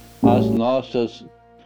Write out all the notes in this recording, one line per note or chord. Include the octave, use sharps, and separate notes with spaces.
A1 A2 G3 C#4 F#4